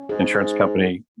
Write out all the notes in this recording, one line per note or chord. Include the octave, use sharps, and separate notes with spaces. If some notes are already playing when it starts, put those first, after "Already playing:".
Already playing: C#4
G#2 G#4